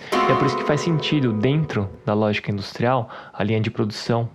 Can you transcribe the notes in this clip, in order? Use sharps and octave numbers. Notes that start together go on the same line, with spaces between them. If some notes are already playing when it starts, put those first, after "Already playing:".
G#3 A3 B3 C4 F4 F#4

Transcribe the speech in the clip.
E é por isso que faz sentido, dentro da lógica industrial, a linha de produção,